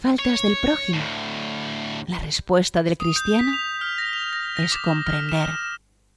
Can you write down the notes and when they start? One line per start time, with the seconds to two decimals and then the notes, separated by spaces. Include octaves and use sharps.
0.19 C#5
0.94 D2 A2
3.00 D#6
3.16 G6
3.39 B6
3.53 F7
3.81 F6
3.98 A#6
4.13 F7
4.33 A#6
4.57 A#6
4.72 D6
5.06 F6
5.29 E7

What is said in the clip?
faltas del prójimo, la respuesta del cristiano es comprender,